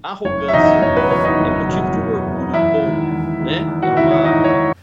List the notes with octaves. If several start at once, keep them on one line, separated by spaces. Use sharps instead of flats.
F#1 C#5
E5
E2 B2 D#4 D#5
F#1 C#5
B4
E2 B2 C#5
D#4 D#5
F#1
E2 B2
F#1
E2 B2
E2 E4 E5
D#3 G#3
E2
D#3 G#3
E2
F#4 F#5
D#3 G#3 E4 E5
C#5
E2 D#4 D#5
C#5
D#3